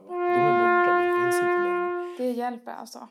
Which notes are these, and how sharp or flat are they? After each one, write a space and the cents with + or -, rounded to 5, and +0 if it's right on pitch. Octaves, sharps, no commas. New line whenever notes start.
F4 +20